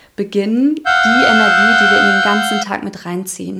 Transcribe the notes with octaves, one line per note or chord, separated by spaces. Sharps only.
F5 F#5 E6 G6